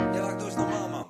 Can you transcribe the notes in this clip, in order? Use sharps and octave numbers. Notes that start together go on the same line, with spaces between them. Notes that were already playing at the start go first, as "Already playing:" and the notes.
Already playing: A#2 F#3 A#3 D#4
A#2 A#3 D#4